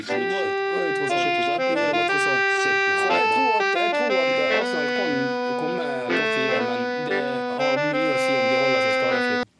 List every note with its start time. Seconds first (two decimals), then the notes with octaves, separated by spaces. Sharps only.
0.09 B3 D4 G4
1.09 F4
1.58 C4
1.76 D4
1.93 F4
2.09 G4
2.58 G4
3.10 C4 F4 A4
3.60 G4
3.75 F4
3.92 D4
4.09 C4
4.50 A3
4.60 B3
6.09 C3 F3 A3
6.48 C4
6.59 B3
7.10 G3 B3
7.59 C4
7.76 D4
7.93 C4
9.09 B3